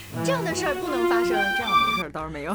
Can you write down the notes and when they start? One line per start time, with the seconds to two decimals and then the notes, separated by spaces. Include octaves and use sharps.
0.14 E3
0.56 F#4
0.87 F4
1.35 G5
1.65 D6